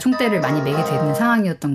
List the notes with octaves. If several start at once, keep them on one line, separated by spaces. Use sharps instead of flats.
D#4 A5 B5
A1 C3 A#4 C#5
G#2 D#3 F3 C4 D#4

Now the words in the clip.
총대를 많이 매게 되는 상황이었던